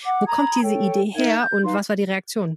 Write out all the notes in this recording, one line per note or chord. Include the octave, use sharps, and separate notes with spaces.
F#5 D6
A#5 B5 D#6 G#6
A4 C#5 G5
D#4 A#4 E5 G#6
G6
D#4 B4 F5 C6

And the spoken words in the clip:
Wo kommt diese Idee her und was war die Reaktion?